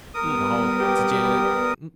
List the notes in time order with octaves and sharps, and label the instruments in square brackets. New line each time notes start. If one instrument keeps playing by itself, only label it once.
[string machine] G3 B3 [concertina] A#4 D#6
[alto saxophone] G4